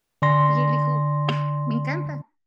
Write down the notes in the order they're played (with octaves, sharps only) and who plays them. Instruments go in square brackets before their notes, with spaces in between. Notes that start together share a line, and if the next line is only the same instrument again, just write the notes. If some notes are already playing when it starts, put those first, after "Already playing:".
[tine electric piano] D3 D5 G#5 C6 A#6